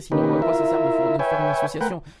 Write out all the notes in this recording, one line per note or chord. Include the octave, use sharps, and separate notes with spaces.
D#3 A#3 C#4 D#4 G4 B4
E4 F4 A#4 E5
B4 C#5 E5 G5 G#5
A3 A#4 B4 F#5 G5